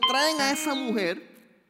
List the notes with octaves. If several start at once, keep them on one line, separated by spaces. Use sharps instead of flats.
C6
G#3
D#4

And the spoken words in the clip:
Traen a esa mujer.